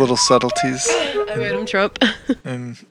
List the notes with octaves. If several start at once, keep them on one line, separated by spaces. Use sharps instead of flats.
B5
C#6
D#5
F5
A#4
G#4
A#4
B4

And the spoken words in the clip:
little subtleties I made him Trump. in